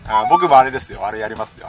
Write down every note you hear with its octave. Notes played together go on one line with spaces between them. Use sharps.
B5
F#5
D6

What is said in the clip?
あ僕もあれですよ、あれやりますよ。